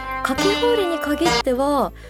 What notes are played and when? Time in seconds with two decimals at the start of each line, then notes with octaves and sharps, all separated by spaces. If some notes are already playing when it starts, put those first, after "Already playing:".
Already playing: C4
0.38 D4
1.25 A#3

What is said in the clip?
かき氷に限っては